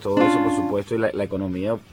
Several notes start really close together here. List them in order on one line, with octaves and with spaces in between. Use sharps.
D4 F4 C#4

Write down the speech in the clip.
todo eso, por supuesto, y la, la economía,